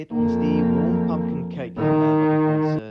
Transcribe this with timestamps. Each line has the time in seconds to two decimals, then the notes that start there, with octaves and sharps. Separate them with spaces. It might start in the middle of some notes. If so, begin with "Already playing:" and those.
0.13 F2 A#3
1.78 D#3